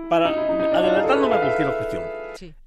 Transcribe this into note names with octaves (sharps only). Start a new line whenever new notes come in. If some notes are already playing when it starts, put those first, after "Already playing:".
Already playing: E4
D#4
E4
D#4
D#4
D4
F4
G#4
A4
B4
E5
F5
E5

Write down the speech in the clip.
para adelantándome a cualquier cuestión.